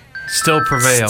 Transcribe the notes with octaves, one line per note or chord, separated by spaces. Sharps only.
G6
A6
E6
G6
B6